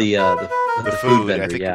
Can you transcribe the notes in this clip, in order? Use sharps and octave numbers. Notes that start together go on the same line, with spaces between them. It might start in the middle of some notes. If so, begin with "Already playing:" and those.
B4
E5
B4
A#4
D#5
B5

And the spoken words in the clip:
the, uh, the the the, the food, food vendor, I think yeah.